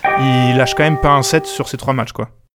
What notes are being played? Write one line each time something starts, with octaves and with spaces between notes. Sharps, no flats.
G4 D#5 G5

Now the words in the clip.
il lâche quand même pas un set sur ces trois matchs quoi